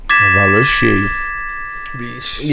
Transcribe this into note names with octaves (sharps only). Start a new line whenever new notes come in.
D6 G#6 A6 B6 E7